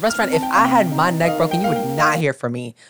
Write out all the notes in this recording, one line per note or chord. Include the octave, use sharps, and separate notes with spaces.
F6
C4
A5
G5
C3 F5
G5
D#4
D#5
D#3 F5
G5
A#3 F5
G5
D#3 F5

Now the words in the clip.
Restaurant, if I had my neck broken, you would not hear from me.